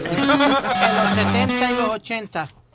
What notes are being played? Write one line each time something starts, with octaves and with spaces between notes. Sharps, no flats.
C#4
G3 F#5
G2
B3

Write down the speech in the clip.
En los 70 y los 80.